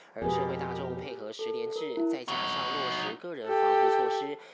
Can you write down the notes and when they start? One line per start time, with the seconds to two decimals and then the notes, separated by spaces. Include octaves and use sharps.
0.22 F2 B2 G4 G#4 A#4 B4
1.39 A4
1.76 A#4
1.97 E4
2.28 D#4 F#4
3.45 G4 A4